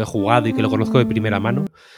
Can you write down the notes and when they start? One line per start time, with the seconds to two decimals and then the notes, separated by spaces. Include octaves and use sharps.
0.16 D4
0.48 C4
0.79 A3
1.43 G3